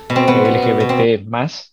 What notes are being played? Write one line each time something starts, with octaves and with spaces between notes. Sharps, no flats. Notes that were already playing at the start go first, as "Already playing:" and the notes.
Already playing: A4
B2
C4
B2 B3
B2
B2
B2
C4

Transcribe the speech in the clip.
eh, LGBT más.